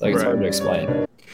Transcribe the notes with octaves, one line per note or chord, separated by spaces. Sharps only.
G2 E3 G3 C#4 C#5
D5
D5
C#5
B2 A#3 D4 B4